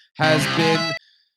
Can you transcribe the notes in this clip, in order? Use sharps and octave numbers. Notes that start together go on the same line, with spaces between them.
C3
C2
G#3
E5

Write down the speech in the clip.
has been